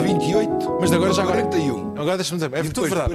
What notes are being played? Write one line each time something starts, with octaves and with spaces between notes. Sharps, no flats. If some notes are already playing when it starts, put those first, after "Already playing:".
Already playing: C#3 E3 B3 D#4 F#4 F#5
G#4 G#5
E4 E5
F#4 F#5
B4 B5
F#2 E3 A#3 B4 B5
C#5 C#6
F#5
G#4 G#5
G#3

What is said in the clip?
de 28 Mas de agora a já agora. 41. Agora deixa-me dizer, é tudo verdade.